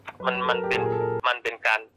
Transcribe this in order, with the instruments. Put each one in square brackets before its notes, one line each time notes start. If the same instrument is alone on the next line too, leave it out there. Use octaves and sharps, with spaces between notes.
[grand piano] F#3 B4
B4
A4
F#3 A#4
G4
A4
A#2 G#4
A#4
A4
A#4